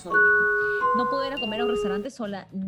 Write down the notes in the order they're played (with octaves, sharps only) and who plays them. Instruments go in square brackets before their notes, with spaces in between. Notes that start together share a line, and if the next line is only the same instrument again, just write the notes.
[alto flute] G#4 [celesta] C#6 F#6
[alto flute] B4 [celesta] C6
[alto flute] A3 [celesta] F7
[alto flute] G#4